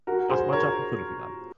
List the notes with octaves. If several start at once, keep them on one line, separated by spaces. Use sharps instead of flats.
F#4 A#4
G#4 C5
A#4 C#5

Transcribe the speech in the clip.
Acht Mannschaften, Viertelfinale.